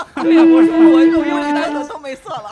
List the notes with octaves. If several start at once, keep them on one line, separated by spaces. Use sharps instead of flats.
E4
E4
D4